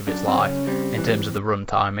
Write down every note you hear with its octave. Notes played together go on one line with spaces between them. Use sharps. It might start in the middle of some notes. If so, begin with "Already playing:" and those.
F#2 D4
C4
C#3 C#4
G3 C4
E3